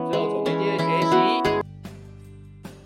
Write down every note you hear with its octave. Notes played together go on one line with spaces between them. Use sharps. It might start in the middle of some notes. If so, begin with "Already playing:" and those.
Already playing: E3 B3 C#4
G#3
E3 C#4
E3 E4
E4
B3 F#4
G#3 G#4